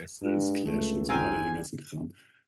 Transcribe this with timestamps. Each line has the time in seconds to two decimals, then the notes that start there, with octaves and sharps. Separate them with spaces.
0.22 G2 G#3
0.65 C#2 A3
1.09 G1 D#3 G3 C4 F4 G#5